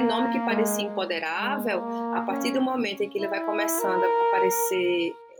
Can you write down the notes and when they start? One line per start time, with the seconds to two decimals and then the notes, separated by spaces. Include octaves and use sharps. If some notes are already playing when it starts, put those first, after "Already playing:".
Already playing: A#3
0.49 G#3
1.39 G#3
1.69 A#3
2.29 C#4
3.19 E4
3.79 A#4